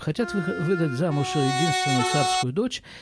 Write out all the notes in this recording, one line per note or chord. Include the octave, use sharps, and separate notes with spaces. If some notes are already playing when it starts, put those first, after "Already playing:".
F4
F#4
A4
F#4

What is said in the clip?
Хотят выдать замуж единственную царскую дочь,